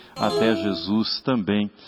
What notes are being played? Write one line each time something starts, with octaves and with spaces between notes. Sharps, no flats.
C4
F4
G#4
E4